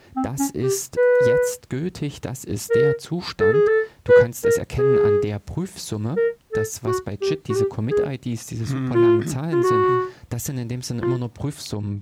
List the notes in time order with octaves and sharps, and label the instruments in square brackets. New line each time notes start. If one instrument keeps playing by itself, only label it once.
[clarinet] C4
C#4
G4
B4
A#4
A4
G#4
A4
B4
A#4
G#4
A#4
A4
F#4
G4
F#4
G4
G#4
F4
F4
F#4
F4